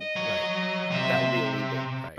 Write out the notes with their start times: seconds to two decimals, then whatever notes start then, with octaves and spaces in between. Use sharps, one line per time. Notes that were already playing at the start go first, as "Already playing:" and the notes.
Already playing: D#5
0.16 F#3
0.91 C3 E5